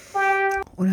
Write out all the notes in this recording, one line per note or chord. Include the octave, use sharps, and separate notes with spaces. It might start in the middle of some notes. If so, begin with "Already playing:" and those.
G4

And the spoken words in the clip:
Und